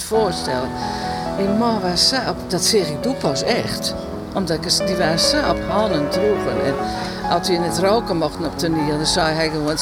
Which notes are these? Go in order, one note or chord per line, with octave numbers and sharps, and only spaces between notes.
E2 F#5
E2
A5
B2
G#3 G#5
E2 F#5
E2 E5
D5
B2 E5
F#3
F#3
B2
B2
F#3
E2 D5
E2 C#5
C#3 E5
G#3
E2
E2
G#2
G#2
E3
G#3 D5
D5
G#2 C#5
D5
G#2 C#5
G#2 C#5
F#3 E5
F#3 D5
G#2 C#5
G#2 F#4
F#3 G#4
A2 F#5
F#3
F#3 G#5
A2
A2
F#3
F#2
F#2
C#3
G#5
F#3 A5
F#2
F#2